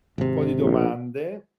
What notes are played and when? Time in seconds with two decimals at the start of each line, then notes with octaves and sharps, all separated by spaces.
0.18 G#1 C3
0.61 A#1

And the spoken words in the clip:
un po' di domande